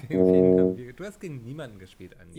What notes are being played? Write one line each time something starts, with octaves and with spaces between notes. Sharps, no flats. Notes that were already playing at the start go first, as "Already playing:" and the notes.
F#2